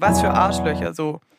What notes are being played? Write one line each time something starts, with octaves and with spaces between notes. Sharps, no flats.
E2 B2 F#3 E4 G#5